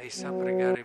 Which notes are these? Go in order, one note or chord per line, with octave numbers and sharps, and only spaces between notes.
F#3 B3 F#4